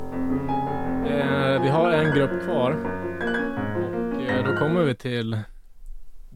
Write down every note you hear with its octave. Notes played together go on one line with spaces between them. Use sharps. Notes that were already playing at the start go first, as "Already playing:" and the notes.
Already playing: F1
F2
C#3
F1 G#5
F1
F2
A#3
F#2
F#2
F3 G#5
A#3
F6
F#2
G#6
F#2 F#6
F3
A#3
F#2
F#2
F3
A#3 G#6
F#6
C#4 G#6
G#2
F3
A#3
C#4
G#2 A#6
F3 F6
F#6
A#3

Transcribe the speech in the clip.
Eh, vi har en grupp kvar. Och eh, då kommer vi till